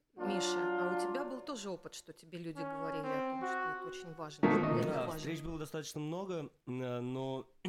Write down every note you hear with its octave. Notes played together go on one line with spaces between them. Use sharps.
F#3 D4 F4
C#4
C4
F#4
B2 D#3 F3 A3 A#3
D#5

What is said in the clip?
Ну, Миша, а у тебя был тоже опыт, что тебе люди говорили о том, что это очень важно, что для да, них важно? Да, встреч было достаточно много, но